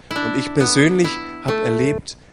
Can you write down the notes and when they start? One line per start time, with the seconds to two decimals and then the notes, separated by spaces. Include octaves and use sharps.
0.11 E4
0.16 D4
0.60 B3
1.04 E4
1.48 A3